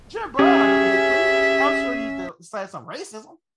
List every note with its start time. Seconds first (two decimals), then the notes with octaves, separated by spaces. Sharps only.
0.39 C#4 G4 G#4 E5